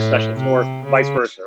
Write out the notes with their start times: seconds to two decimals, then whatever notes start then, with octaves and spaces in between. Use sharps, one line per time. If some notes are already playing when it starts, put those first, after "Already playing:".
Already playing: A2
0.38 C3
0.86 C#3